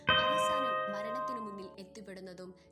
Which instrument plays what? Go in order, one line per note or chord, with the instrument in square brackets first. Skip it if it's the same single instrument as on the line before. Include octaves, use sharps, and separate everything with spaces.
[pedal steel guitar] C5 D#5